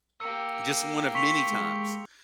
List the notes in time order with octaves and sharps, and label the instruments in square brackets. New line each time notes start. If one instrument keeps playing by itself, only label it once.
[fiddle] A#3 G4 [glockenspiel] E6 C#7
[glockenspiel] C6 C#7 F7 [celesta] C#6 B6
[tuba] G#3